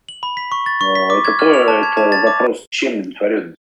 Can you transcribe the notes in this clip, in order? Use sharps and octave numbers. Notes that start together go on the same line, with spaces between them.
F#7
B5
B6
C#6
A6
C#6
B6
D6
G#6
F6
F7
A5
G#6
A5
A6
D6